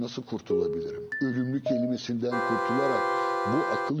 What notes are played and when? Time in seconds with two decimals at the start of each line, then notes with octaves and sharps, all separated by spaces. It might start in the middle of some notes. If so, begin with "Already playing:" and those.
0.50 G#4
1.12 A6
1.66 D#5
2.31 F4 G4 B4 C5 C6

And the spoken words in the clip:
nasıl kurtulabilirim? Ölümlü kelimesinden kurtularak bu akıl